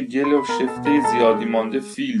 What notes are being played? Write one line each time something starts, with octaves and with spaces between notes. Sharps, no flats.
C6
B5
B3 A#4 A#5
A4 A5
B2
A#4 A#5
A#5
G#3 A4 A5
G#3